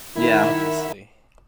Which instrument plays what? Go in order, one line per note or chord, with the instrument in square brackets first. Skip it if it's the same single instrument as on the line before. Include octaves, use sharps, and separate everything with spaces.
[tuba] D#3 [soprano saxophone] E4 [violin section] A#4 E5 F#5